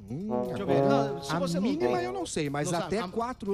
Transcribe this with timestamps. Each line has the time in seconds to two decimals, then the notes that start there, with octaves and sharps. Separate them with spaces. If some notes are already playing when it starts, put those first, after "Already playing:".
0.30 B2
0.68 C#3
1.81 B2